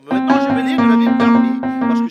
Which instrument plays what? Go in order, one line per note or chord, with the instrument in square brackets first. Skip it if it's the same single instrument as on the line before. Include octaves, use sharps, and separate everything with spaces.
[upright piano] C4
C#4
C4
A#3
C4
A#3
C4
C4
A#3